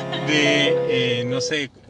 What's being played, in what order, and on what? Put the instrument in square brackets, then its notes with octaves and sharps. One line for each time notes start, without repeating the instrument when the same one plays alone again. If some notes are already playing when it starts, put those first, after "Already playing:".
Already playing: [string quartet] C#3 F3 G#3 C4 F4 [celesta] E5
[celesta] E5
B4
A#4
B4
B4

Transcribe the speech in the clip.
de, eh, no sé,